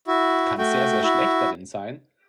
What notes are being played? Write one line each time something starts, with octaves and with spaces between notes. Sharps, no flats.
E4 F#4
A3 F#4 G5
E4 F#4